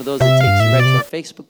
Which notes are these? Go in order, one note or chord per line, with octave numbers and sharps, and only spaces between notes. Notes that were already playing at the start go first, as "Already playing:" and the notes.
C3 E5
F5
G2
A2 E5
B2
D5
C3